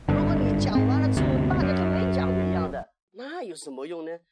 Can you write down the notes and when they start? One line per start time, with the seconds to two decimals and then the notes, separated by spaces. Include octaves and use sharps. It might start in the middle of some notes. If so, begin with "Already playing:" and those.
0.09 G#1 G2 D3
0.75 G#2 C4
1.17 G1 D2 C3
1.62 F#2